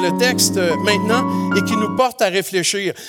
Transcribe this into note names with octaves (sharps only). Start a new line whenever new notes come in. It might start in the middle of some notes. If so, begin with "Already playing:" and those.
Already playing: C#4 A#5
F#3
G#2
G#2
G#2 B5
F#3 B5
C#4 C#6
F#3
G#2 F6
G#2 C#6